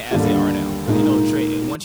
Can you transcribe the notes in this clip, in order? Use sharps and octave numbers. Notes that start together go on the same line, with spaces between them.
D#2 D3 G3 D4 F4
A#2 G#3 D#4